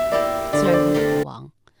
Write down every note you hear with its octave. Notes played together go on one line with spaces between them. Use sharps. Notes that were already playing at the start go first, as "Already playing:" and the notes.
Already playing: E5
A#3 E4 G4 D5
D3 D5
C5
D5
A3 D4 G4 A#4